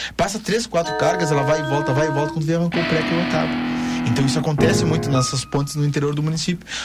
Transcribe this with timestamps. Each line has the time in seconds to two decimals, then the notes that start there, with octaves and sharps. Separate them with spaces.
0.84 D#4 A4 F#5
1.64 E4
2.74 B3 D4 E4 E5
4.58 G#1 A#2 G#3
5.15 D#6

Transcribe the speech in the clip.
Passa três, quatro cargas, ela vai e volta, vai e volta, quando vê, arrancou o prego e a tábua. Então isso acontece muito nessas pontes no interior do município,